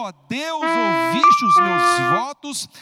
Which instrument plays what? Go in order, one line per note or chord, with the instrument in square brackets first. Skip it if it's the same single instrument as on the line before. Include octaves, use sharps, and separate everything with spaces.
[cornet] E4
[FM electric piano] D6
[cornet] F4